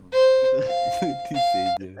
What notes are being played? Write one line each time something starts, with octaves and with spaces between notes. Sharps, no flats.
C5
F5
F5